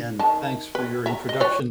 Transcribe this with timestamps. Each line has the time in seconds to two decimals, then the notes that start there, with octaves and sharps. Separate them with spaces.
0.19 D#3 A5
0.75 B4
1.06 E5 A#5
1.29 D#5
1.40 B4 C#5 D5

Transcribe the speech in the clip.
And thanks for your introduction,